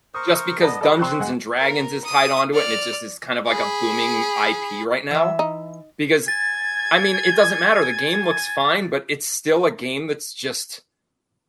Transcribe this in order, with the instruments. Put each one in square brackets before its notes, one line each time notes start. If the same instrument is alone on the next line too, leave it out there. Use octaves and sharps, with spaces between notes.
[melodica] A#4 C5 C#6 [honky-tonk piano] D#6
[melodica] B3 D#5 [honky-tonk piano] A4 D5 A5
[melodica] G3 [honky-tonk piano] A4 D5 D#5
[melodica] C4 [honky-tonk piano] C6 C#6 F#6
[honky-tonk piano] E2 G#3 F#5
[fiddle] A#4
D#6
D5 F6
[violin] G#4 B5
[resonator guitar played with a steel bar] E3 E5
[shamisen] D#4
[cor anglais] G#5 [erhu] G#6 [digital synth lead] A6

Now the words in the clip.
just because Dungeons and Dragons is tied onto it and it just is kind of like a booming IP right now. Because I mean, it doesn't matter. The game looks fine, but it's still a game that's just